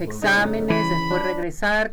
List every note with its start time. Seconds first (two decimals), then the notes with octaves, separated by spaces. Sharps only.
0.22 C#3 D#4
0.70 E3 B5
1.10 D4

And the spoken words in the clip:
exámenes, después regresar,